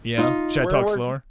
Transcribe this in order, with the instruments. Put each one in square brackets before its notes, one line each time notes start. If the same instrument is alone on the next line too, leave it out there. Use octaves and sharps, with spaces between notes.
[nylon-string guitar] D#4 F4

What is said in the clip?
Yeah, should I Where talk slower?